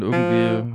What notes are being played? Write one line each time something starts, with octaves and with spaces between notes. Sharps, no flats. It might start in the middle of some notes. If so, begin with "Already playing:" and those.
F3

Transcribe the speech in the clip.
irgendwie